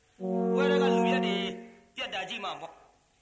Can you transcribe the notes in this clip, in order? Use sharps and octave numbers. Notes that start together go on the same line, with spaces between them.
F#3 A#3